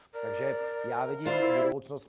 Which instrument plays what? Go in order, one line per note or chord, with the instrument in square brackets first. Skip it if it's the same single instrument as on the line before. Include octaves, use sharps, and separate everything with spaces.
[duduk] A#4 [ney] D5
[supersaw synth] E4 [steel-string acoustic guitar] F4 C5 [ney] D5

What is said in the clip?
Takže já vidím budoucnost